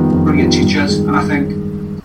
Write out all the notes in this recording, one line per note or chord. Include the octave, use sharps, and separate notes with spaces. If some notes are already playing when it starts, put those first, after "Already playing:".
Already playing: F2 D#3 G3 B3 F4
F2
D#3 G3 B3 F4
G2
D#3 G#3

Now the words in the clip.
brilliant teachers, and I think